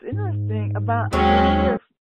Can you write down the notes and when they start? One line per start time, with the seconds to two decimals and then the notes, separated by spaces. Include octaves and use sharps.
0.12 G#2
1.13 D#2 F#3 G#3 C4 C#4 C#5